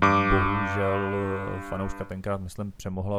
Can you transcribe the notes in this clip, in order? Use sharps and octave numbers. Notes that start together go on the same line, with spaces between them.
G2 D6